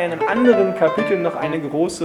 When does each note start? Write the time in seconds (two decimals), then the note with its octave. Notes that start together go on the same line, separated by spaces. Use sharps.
0.09 A#2
0.21 A4
0.28 A#4
0.31 A3 C5
0.45 D5
0.53 A#2 E5
0.75 A3
0.87 C5
0.97 D3 D5
1.20 G3
1.42 D3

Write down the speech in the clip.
einem anderen Kapitel noch eine große